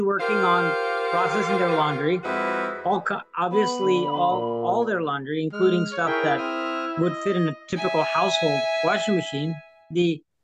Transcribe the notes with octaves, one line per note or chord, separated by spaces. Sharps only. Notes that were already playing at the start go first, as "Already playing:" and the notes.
F4 G4 A#4 C5 F5
F2 G#3 E4 F#4 B4
B3 B5
D3
A#2
G#3 F6
C#5
E4 G#4 A#4 G5
C4 D#6 F6
D#5
E5 G#5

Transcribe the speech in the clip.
working on processing their laundry. All obviously all all their laundry, including stuff that would fit in a typical household washing machine. The